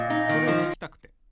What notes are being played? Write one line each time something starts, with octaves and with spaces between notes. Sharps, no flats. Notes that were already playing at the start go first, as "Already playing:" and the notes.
Already playing: A#2 D#5
D#4
D#3
F3